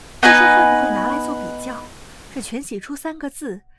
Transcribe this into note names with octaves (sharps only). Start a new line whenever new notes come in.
B3 D#4 B4 G#5